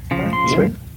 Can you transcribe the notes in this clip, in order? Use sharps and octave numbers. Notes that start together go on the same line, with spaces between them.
C#3 F3
C6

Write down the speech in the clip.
All right, Yeah. sweet.